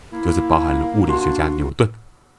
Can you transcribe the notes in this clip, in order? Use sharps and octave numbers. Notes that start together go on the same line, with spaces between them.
A#3 E4
D4 F#4 C6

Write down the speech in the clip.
就是包含了物理学家牛顿。